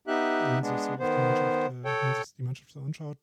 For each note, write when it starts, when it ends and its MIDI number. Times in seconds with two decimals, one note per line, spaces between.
0.07 0.59 59
0.07 0.59 63
0.07 0.59 67
0.07 0.59 76
0.07 0.59 90
0.61 0.94 56
0.61 0.94 59
0.61 0.94 62
1.00 1.67 51
1.00 1.67 59
1.00 1.67 72
1.85 2.22 69
1.85 2.22 73
1.85 2.22 79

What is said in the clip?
wenn man sich so auf die Mannschaft, äh, wenn man sich die Mannschaft so anschaut,